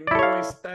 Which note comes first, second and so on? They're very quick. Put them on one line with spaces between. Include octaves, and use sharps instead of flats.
D5 E4 A4 C#5 F5